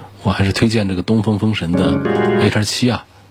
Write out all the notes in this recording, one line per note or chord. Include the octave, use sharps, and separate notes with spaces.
F#2 C#3 G#3 C#4 D4
A#2 G3 G#3 F4 F#4 G#4